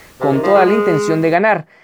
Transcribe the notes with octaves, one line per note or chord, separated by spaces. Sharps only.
C3
D#3
F3
G#3
G#3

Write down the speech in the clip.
con toda la intención de ganar.